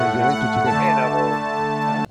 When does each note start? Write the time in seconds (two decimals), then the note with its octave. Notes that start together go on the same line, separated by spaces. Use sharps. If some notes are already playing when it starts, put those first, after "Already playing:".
Already playing: A2 A3 F#5
0.27 F#5
0.66 D3 A3 A5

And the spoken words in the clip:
El Juventus chileno. Vos. ¿Ah?